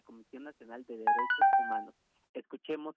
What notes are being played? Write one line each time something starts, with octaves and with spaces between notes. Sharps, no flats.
G#5
B5
F#6
G5
G5